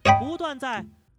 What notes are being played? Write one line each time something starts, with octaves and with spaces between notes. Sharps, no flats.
C#5 D#5 G5 B5